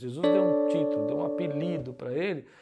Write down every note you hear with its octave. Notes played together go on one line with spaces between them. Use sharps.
D4 A4 C#5 D5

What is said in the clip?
Jesus deu um título, deu um apelido para ele